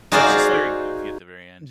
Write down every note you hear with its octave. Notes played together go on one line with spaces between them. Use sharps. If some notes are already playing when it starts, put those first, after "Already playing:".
D#4 F#4 G#4 C5 D5 F5